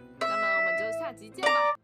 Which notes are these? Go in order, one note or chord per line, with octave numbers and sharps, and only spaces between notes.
E5
D5 A#5